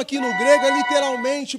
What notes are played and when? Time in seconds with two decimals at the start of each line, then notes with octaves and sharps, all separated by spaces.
0.17 F#5 B5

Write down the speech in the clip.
aqui no grego é literalmente